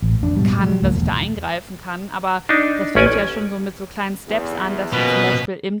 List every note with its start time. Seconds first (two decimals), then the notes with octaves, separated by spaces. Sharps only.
0.02 A1
0.22 F2 D4
0.36 G#2 B2 G3
0.59 F3 F#3 G#3
0.82 C#2 G#2 F3 A#3
0.94 E1
2.49 D4 D#4
2.95 A1 C#4 D5 G#5
4.28 E2
4.93 B2 F3 A#3 C#4 B4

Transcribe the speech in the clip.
kann, dass ich da eingreifen kann. Aber das fängt ja schon so mit so kleinen Steps an, dass du zum Beispiel im